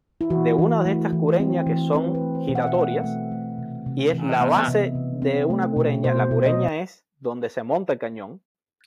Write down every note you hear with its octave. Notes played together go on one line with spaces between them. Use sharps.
E4
E3 F#4
E3
A3
E3
C4
E3
C4 B4
B4
A3
C5
B2
F#5
E5
A3 F#5
A3
A3
C3
C3
E3
D#5
B3 E5
C3
C3
C4
A3
B2
B2 C5
B2
D#5